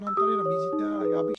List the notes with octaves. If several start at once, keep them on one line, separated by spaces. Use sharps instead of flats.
E6
G4 D#6
C#5
D#4
G#4 B4